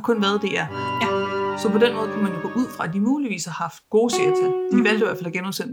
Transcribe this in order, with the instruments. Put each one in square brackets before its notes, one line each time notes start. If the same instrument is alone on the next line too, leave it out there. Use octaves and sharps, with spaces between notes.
[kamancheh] C#4
[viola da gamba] G2 B2 [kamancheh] B5 F6
[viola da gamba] G2 G3
[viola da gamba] D3 G3 [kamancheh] G4 A#5
[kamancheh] D#4 C#5
[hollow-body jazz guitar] F#4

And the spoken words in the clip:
kun været DR. Ja. Så på den måde kan man jo gå ud fra, at de muligvis har haft gode seertal. De mm. valgte i hvert fald at genudsende